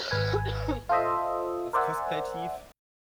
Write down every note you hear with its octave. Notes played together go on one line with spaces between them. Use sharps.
G#1 B4 G#5
F4 A4 C5 D#5 E5
A#4 C5 D5 E5 F#5 G#5